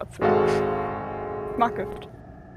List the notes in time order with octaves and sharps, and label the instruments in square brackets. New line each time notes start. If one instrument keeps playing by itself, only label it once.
[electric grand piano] G#1 G#3 F#4 A4 F5